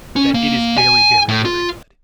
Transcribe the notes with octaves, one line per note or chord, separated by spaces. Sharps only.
C#4
A#3
G#5
A2
F4